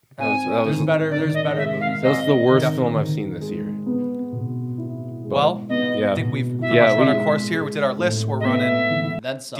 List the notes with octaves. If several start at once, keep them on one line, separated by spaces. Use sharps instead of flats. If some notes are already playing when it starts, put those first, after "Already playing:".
C4 G#5
D#3
D#3 D5
D#5
G#3 E5
F5
C4 D#5
D#3
D#3
G#3
B3
B2
E4
G#3
B3 D#5
B2
E4 E5
G#3
G#3
A2
D#5
B3 E5
E3